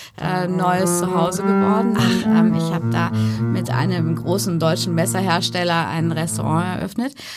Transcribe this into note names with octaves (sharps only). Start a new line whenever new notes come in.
D#3
E3
F3
F#3
G3
A#3
A3
E3
A#2
A2
A#2
B2
A#2
A#2
A#2
A#2
A2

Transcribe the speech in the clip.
äh, neues Zuhause geworden. Denn ähm, ich habe da mit einem großen deutschen Messerhersteller ein Restaurant eröffnet